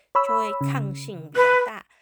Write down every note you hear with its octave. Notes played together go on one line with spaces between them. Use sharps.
C#5 B5 E6
C#3
B4 F#6